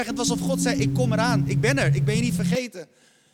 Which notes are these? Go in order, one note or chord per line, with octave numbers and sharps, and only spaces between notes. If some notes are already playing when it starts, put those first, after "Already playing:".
C#4
F3
C#4
C#4
C3
F3
C#4
C#3
C#3
C#3
C#3
C#3
F3
F3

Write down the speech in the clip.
En het was of God zei, ik kom eraan. Ik ben er. Ik ben je niet vergeten.